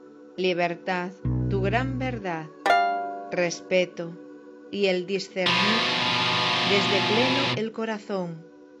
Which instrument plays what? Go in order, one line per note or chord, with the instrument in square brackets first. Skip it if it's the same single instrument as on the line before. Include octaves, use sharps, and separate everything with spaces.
[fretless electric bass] B1
[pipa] G3 F5
[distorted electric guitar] B2 F3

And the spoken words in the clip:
libertad, tu gran verdad, respeto y el discernir desde pleno el corazón